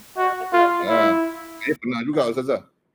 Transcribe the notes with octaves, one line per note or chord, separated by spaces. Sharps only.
F#4
F4
E4